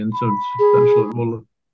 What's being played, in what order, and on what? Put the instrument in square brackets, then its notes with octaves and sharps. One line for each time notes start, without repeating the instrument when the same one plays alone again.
[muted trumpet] B5
[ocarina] G#4